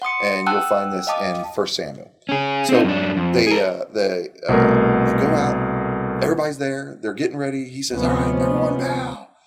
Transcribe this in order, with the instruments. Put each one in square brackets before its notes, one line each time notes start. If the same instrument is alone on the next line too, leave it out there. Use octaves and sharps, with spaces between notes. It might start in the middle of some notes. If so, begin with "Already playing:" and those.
[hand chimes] F#5 C6 D#6 C#7
F#5 G5 A5 D#6 E6 F#6
D#5 F5 G5 A5 D6 D#6
[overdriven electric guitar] C#4 G#4
C4 D#4
F#2 D4
F2
G#4 A#4
[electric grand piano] C2 B2 A3 A#4
[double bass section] D2 C3 F3 G#3 B3 C#4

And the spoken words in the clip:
and you'll find this in First Samuel. So they uh, they uh, they go out. Everybody's there. They're getting ready. He says, "All right, everyone bow."